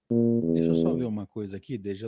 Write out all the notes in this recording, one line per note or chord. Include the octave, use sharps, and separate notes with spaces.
A#2
E2